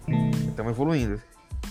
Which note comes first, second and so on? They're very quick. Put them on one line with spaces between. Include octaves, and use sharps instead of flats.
D#3 B2 A3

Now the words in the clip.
Estamos evoluindo.